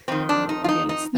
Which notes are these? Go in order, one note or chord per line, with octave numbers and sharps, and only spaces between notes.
F2 D#3 C4
D4
D#4
F4
D#4
D#4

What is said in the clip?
y, o wiele starsza.